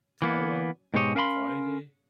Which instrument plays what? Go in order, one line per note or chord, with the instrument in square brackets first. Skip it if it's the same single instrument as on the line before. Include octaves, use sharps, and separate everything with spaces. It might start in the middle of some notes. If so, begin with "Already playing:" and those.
[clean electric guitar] E3 A#3 B3
G#2 B2 G#3 G4 C#5 D#5
C#4 A#4 F5 G#5 B5 C6